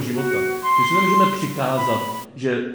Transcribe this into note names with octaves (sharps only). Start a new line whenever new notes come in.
F#4
C6
B5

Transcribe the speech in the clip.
života. My si nemůžeme přikázat, že